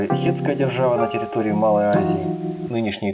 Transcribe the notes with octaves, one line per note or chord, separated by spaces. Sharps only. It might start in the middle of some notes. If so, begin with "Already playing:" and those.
C#3 F3 B3 F4 G4
G#4 F5 D6
F3
E3 F#3 D#4 F4 F#4